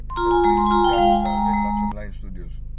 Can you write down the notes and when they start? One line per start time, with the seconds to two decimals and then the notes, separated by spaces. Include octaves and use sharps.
0.10 C6
0.16 F4 A#5
0.31 G#5
0.44 G#3 A#5
0.57 C6
0.66 G#5
0.71 F4 A#5
0.84 G5
0.93 F5
0.98 G#3 G5
1.12 G#5
1.26 G#3 A#5
1.53 G#3